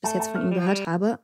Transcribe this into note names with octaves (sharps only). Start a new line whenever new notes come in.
A3 A5
A5
F6
G3
F3
G3